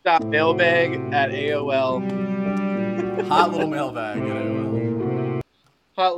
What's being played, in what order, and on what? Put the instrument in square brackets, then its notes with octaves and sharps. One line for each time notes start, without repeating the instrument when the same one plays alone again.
[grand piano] A2 [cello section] C3
[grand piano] F#4
A2
A2
G4
C3
[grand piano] F#3 [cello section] G3
[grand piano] F#3
D4
A#2
F#4
D#4
D#4
D#4
[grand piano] A2 [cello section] C3
[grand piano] A2
[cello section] A#2 [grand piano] A#3
[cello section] C3 [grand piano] F#4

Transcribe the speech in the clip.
mailbag at AOL. Hot little mailbag at AOL. Hot